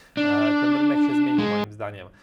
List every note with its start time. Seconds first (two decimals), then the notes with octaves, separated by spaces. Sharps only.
0.17 D4
1.38 G#3